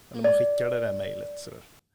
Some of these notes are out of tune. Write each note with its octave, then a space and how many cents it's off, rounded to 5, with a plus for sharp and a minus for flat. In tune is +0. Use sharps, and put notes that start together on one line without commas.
D5 -10